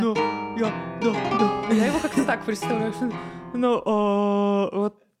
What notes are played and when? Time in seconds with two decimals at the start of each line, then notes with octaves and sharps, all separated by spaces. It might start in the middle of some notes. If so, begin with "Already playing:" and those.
0.15 G#2 G3 A#4
0.64 F2 C3 E3
1.01 A#4
1.13 F2 C3 G3 G#4
1.24 F4
1.31 G4
1.39 G#4
1.63 A#2 G#3
2.12 G2 E3 G3
2.62 F2 E3 G#4
3.10 E2 C3 F3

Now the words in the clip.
ну, я, да, да. Я его как-то так представляю. что, Ну, а, вот